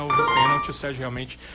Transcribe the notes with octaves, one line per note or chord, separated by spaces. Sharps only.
D6
A#4
C6
A#5
D6